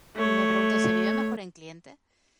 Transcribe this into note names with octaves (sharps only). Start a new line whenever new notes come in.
A3 C#5